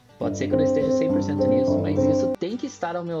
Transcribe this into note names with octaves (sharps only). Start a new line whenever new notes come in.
G1
C4
C4
G2
C4
G1
C4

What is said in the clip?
Pode ser que eu não esteja 100% nisso, mas isso tem que estar ao meu